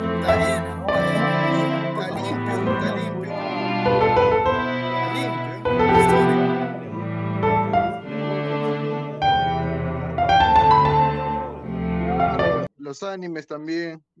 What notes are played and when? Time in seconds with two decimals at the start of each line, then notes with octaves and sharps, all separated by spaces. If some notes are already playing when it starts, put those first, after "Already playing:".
Already playing: F2 E3 A3 C4
0.28 E5
0.88 D3 F3 C4 E4 D5
2.07 A2 E3 G3 B3
2.66 C5
3.27 B2 G3 D4 F4
3.86 B4
4.01 A4
4.16 B4
4.31 A4
4.46 B2 B3 E4 C5
5.64 C3 F3 B3 E4 B4
5.79 A4
5.89 G4
5.95 A4
6.09 G4
6.83 A2 E3 G3
7.43 A4
7.73 F5
8.03 D3 A3 D4
9.22 E2 C3 E3 G5
10.18 F5
10.29 G5
10.40 D2 D3 A3 C4 A5
10.56 A5
10.71 B5
10.85 A5
11.60 D2 C3 F3 A3
12.20 F5
12.39 D5